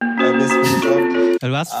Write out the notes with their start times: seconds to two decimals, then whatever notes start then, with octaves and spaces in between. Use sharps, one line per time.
0.01 A#3
0.18 C#4 F#4 C5
0.34 A#3
0.50 C#4 F#4 C5
0.66 C4
0.82 F4 A4 C#5
0.98 C4
1.14 F4 A4 C#5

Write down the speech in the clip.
äh, bist für den Job. du warst ah.